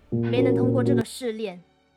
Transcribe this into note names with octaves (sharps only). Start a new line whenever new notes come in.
A#2
A#3 C#4 F#4
A#2
A#3 C#4 F#4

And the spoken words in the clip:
没能通过这个试炼，